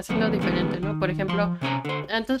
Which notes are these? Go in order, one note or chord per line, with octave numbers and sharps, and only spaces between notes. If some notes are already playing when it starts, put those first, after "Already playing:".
D2 G2 F3 A#3 B3 C#4
A#2 D#3 G3 G#3 B3
D#3
F3 C6
C3 C#4 G#5 A#5
D3 C5